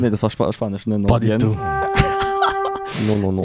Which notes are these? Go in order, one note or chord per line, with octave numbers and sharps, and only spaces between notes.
G4